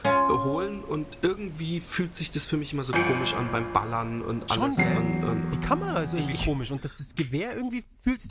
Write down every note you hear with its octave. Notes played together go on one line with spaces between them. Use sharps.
C#4 F4
G1 F3 G#5 G6 C#7 D7
E2 F#3 C7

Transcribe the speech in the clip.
holen und irgendwie fühlt sich das für mich immer so komisch an beim Ballern und alles. Schon, gell? Und, und, die Kamera ist irgendwie ich, komisch und das, das, Gewehr irgendwie fühlt sich